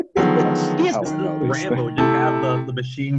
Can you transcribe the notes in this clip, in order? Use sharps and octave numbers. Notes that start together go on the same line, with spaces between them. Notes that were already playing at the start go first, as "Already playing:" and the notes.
D3 D#3 F3 F#3 G#3 B3
D#3
C3 A3 E4 A4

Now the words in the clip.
That's He how I is know these things. Rambo. Just have the, the machine